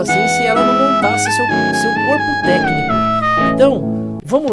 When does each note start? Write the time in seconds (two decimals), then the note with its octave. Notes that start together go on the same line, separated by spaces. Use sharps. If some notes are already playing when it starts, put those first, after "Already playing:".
Already playing: G#3 C4 E4 G#4
0.09 E3 F#5
0.56 G#3 C4 E4 G#4 E5
1.02 G#2 F#5
1.26 A5
1.49 D#3 F#3 A3 C#4 G#5
1.73 G#5
1.96 G#2 A5
2.19 G#5
2.43 D#3 F#3 A3 C#4 G#5
2.66 F#5
2.90 A2 E5
3.21 D#5
3.37 E3 A3 C#4
3.83 A2